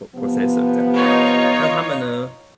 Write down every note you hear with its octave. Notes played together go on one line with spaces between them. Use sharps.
C3 F3 B3
D#4 F4 C#5